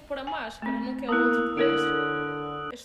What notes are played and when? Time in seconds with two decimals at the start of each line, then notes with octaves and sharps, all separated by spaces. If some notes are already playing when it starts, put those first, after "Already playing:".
0.27 G#5
0.62 A3 C4
1.09 A#3 B3 E4 D#6 E6 F#6
1.57 D3 E4 A#4 C#5 D7 F#7